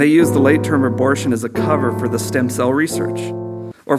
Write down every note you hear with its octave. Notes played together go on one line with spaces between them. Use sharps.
G#2 F#3 B3
G#2 F#3 A3 F4
A2 F3 A3 F4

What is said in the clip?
they use the late term abortion as a cover for the stem cell research or